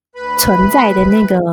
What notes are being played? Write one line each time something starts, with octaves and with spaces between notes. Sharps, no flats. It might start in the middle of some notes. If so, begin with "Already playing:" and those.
D2 B4 B5